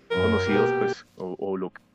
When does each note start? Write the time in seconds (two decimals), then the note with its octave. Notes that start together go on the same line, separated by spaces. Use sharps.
0.11 F#2 A#4
0.48 B2 A#3 G4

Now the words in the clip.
conocidos pues, o, lo